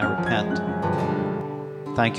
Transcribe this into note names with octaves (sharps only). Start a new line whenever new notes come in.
F#2 F6
F3
G#6
G#3
F#2 F#6
F#2
F3
G#3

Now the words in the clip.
I repent. Thank